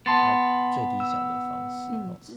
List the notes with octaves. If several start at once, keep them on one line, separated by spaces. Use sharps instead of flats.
B3 A5 C6 A6
E6